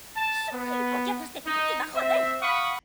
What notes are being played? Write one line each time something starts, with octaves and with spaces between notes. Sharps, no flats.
A5
B3
D#4
C4 E5
F5 F#5 B5 C#6 D#6